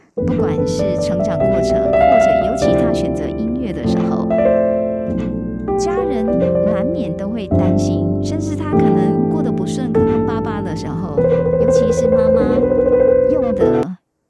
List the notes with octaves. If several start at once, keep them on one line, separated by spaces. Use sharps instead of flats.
G1 F2 E3 A3 B4
A4
B4
D5
D5
E5
C2 B2 G3 E5
E5
D5
E5
F5
E5
F5
E5
D2 C3 F3 C4 E4 D5
A2 F3 C4
E5
D5
C5
B1 A2 F3
G4
B4
F2 C3 G3 C4 E4 D5
C5
D5
G1 G2 F3 C4 E5
A2 E3 A3 D4 G4
A1 G2 E3 A4
E1 E2 C3 B4
C5
B4
C5
B4
C5
B4
C5
B4
C5
B4
C5
B4
C5
B4
C5
B4
B1 B2 B3 D4 C5
B4
C5
B4
C5
B4
C5
B4
C5
B4
B2 B3 E4 A4